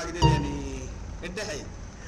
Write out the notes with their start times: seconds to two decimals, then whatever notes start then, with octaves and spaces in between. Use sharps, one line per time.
0.22 C2 C3 D#3 A#5